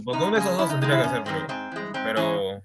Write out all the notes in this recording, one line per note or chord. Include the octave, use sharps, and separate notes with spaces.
F#2 D#4
C#3 G#3
F#2 E4
D#4
D#3 G#3 D#4
E4
F#2 C#4
D#3 G#3 C4
G#2 C4
E3 G#3
G#2 C4
E3 G#3 C#4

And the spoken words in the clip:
Porque uno de esos dos tendría que hacer, pero. Pero.